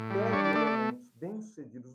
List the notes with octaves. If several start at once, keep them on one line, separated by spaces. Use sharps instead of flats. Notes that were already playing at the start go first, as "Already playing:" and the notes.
Already playing: A2
G3
D4 C#5
D5
A3 D5
D5